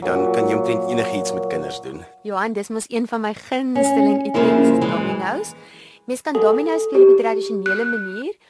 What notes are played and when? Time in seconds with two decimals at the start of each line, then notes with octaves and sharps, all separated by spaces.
0.02 A#2 F#3
3.75 C#4
4.34 F2 C#3 F3 A#3 E4
4.81 E3 G#3
6.35 A4
6.95 G4
7.66 F#6